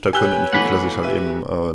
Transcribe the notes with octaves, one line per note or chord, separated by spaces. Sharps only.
G4 B4 C#5 G#5 E6 F#6 G7
B1 E3 A3 F#5 B5
F#4 G4 B4 E5